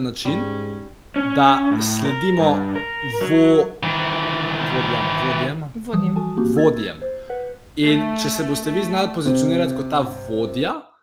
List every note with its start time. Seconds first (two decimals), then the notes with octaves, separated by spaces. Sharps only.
0.25 G#2 G3 C#4
1.16 C#4
1.71 A2
2.05 A#4
2.39 G2
2.76 A#4
3.21 F#3
3.83 D#3 E3
5.93 E3 F3 G3 A5 D#6
6.16 F#4 A4 G#5 A5
6.37 A#3 C4 C#4 F#4 G4
6.57 E6 G#6 A6
7.02 C5
7.30 B4 F#5
7.83 A3
8.64 A3
9.26 C3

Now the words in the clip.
način, da sledimo vo, vodjam, vodjem, Vodim. vodjem. In če se boste vi znali pozicionirati kot ta vodja,